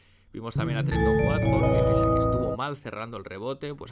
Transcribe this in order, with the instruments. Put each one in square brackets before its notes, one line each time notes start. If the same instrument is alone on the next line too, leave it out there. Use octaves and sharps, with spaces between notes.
[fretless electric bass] C#3 E3
[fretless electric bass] C#2 G#2 E3 [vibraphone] A3 A4 G#5 [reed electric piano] A6
[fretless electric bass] E1 A1 F#3 [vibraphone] D5
[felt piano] C2 [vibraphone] C#5 G#5
[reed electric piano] B4 D#5
[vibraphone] D#6